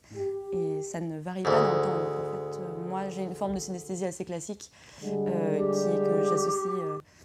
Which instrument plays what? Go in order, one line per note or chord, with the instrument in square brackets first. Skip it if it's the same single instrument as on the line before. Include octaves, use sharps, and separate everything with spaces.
[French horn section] G4
[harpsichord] D2 G#2
[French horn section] D3 G3 G#3
[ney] G4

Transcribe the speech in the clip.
Hmm. Et ça ne varie pas dans le temps. Donc en fait, moi, j'ai une forme de synesthésie assez classique qui est que j'associe